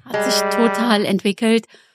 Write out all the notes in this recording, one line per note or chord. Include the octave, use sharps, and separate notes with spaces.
G3 G#3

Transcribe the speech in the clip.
Hat sich total entwickelt.